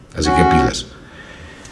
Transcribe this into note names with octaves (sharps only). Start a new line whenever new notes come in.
C#4 F#4